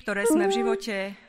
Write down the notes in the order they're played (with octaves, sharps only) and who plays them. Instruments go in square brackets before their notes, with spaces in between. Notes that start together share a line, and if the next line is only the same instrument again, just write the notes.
[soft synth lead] A#4
D#4
F4
G4